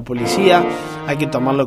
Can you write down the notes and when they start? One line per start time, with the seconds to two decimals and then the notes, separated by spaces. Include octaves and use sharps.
0.17 F2 B2 D3 F3 A#3 F4
0.38 D#3
0.60 D#3